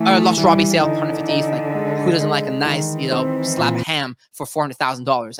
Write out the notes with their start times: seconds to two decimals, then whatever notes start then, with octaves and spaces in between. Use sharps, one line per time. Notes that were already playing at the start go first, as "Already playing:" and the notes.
Already playing: E3 A3
0.38 E3 G3
0.83 D3 D#4
1.29 D#4
1.74 G#3
2.20 G#3
2.66 D#3 E3
3.11 C4
3.57 A#2